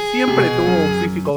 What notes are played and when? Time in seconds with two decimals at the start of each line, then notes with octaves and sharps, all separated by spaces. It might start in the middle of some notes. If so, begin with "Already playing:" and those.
Already playing: G#4
0.28 C3
0.37 B2
0.66 F#2